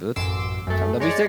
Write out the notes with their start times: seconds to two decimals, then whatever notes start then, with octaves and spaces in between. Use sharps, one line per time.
0.16 A1 F#2 C6 D6 E6 E7
0.67 F#2 A3
1.00 G#3 C#5 D5